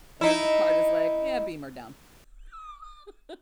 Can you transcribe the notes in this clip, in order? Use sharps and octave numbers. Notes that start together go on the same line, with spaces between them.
D#4 E4